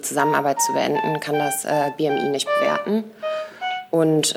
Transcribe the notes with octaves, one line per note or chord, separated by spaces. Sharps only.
A#5
A#5
A5
G5
A5
G5
D5
D#5
F#5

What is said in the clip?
Zusammenarbeit zu beenden, kann das äh, BMI nicht bewerten und